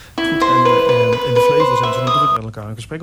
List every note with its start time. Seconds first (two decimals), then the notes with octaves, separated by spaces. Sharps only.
0.18 E4
0.41 C5
0.65 B4
0.89 B4
1.12 B4
1.36 B4
1.60 C5
1.83 E5
2.07 D#6